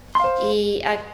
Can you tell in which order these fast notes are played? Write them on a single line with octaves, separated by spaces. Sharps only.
C6 F5 C5